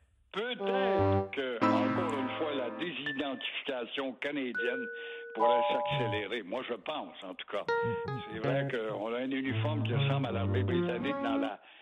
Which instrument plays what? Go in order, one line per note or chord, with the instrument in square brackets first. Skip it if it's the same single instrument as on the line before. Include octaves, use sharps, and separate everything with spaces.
[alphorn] G3
[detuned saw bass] G2
[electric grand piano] A2 C4 D#4 B5 E6
A6
[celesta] A#4 F#6
D5 G#5 B5
[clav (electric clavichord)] A#4
G#4
C#3
[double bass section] A2
C#3
G2
F3
C#4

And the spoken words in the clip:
peut-être que, encore une fois, la désidentification canadienne pourrait s'accélérer. Moi, je pense, en tout cas. C'est vrai qu'on a un uniforme qui ressemble à l'armée britannique dans la